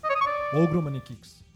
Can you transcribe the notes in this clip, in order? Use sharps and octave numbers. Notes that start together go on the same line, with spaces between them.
D#5
C#5
D#6
C#6
D5